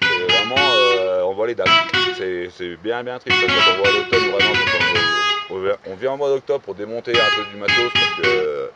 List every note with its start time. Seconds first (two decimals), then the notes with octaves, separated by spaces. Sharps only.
0.03 B4
0.30 G#4
0.57 F#4
1.67 E4
1.94 F#4
3.30 F#4
3.49 C#4
3.59 E4
3.85 F#4
4.13 F#4
4.40 F#4
4.55 B4
4.67 C#5
4.81 B4
4.96 G#4
7.15 G#4
7.69 G#4
7.96 G#4
8.24 F#4